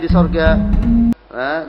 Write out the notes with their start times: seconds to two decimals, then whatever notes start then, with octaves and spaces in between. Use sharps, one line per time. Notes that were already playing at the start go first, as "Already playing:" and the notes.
0.09 F3
0.46 G#3
0.73 G#3
0.82 A#3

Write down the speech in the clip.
di sorga eh,